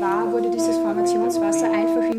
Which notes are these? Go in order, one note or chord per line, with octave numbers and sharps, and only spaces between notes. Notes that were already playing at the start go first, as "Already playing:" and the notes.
Already playing: F4
E4
F4
E4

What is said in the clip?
war, wurde dieses Formationswasser einfach in